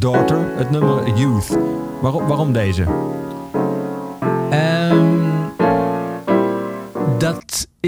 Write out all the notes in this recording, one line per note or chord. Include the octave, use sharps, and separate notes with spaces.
E3 A3 C#4 F#4 B4
B2 G#3 C4
C#3 E3 G#3 B3 E4
G#3 C4 D#4 G#4
C#3 F3 A#3 D#4 G4
C#3 F#3 A3 C4 D#4
C3 F3 A3
E3 G#3 C#4 E4
A#2 F3 A3 C#4 F4
A#2 G3 C4 E4 G4
A#2 F#3 B3 D4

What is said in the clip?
Daughter, het nummer Youth. Waarom, waarom deze? Ehm, dat